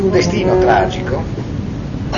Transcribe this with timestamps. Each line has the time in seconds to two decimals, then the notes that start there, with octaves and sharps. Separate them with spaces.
0.09 G#3
0.16 G2
0.24 F3
0.31 A#2
0.38 F#3